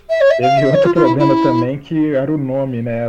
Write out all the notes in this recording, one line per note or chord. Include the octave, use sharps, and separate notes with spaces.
E5
C#5
E5
F5
E5
C#5
F4
F4
E4
E4